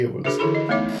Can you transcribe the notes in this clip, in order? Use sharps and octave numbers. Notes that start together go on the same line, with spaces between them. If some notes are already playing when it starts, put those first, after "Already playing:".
D4 F#4 G#4 A#4 C5 E5
D3 E3 E4 G#4 A4 B5
D#5
A3 B3 D#4 C#5 E5 D6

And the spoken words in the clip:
It was